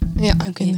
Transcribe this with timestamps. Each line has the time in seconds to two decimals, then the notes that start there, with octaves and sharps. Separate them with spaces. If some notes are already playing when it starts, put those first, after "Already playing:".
0.02 E3
0.16 E3
0.30 E3